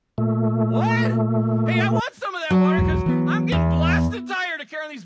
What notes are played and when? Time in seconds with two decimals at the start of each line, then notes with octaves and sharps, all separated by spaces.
0.18 A#2 A3
2.51 F#3
2.78 B1 E2 G#2
3.06 E3 B3
3.52 E2